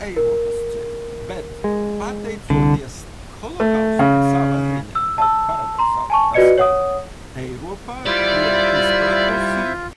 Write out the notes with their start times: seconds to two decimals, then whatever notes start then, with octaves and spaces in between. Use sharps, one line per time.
0.17 A#4
1.64 G#3
2.50 C2 D3
3.60 A3
3.99 C#3
4.95 E6
5.18 A5 E6
5.78 A#5 C6
6.10 G#5 A5 C#6
6.34 F4 F#4 B4 D5 D#5 C#7
6.58 C#5 F#5 D#6
8.06 G3 E4 F4 C5 D5 E5